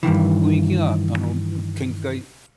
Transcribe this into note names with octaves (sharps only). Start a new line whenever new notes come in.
G2 A#2 D#3 E3